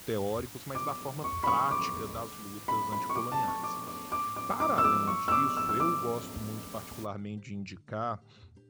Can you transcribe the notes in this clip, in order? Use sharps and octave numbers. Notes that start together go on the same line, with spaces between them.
D6
C#6
B5
C#6
D6
B5
B5
C#6
D6
A5
C#6
D6
D6
D6
D6
D6
E6
D6
C#6
E6
D6
E6
E6
D6